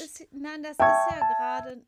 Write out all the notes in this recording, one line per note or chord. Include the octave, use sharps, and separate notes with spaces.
E5 G5 A5 C#6 G#6
A5